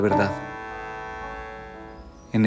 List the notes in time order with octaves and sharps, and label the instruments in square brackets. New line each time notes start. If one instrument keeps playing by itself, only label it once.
[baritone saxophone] A2 [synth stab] C3 D4 D#4